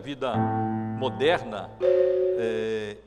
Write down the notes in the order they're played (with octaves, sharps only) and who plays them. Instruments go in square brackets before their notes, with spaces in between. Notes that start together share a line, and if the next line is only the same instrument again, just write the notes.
[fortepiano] A2
[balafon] F#4 C5 C#5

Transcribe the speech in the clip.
vida moderna é,